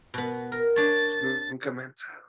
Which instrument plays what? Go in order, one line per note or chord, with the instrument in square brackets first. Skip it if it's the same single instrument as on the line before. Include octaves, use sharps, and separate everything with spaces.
[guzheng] B2 B3
A#4
[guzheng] D4 C#5 [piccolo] A6